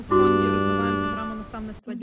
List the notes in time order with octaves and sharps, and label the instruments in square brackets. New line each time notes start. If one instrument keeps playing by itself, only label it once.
[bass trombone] G2 [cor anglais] D4 [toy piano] E4 F#4 D6